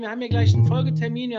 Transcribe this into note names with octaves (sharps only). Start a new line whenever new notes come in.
G2
A2
A#2
D#3